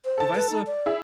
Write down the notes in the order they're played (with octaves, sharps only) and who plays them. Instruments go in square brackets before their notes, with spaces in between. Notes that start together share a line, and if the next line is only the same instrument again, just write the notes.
[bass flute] C5
[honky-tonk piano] A4 A5
[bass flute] B4
D#4
D5
[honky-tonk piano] E4 G#4 E5